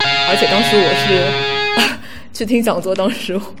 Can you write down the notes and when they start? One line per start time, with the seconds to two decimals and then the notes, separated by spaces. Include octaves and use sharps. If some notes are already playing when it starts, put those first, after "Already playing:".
0.01 G#4 F5